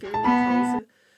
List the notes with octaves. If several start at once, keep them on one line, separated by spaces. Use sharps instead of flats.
A5
B3 B5